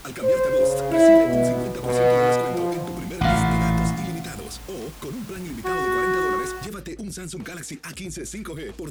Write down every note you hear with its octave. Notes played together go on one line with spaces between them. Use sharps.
C5
C#3
E4
B2
B2
F3
A1 A#2 F5 F#5
F#4